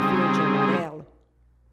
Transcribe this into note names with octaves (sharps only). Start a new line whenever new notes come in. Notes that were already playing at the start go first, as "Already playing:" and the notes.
Already playing: C#3 G3 C4 D#4 G#4